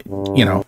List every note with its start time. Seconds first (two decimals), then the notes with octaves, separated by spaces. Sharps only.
0.09 G2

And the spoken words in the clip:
you know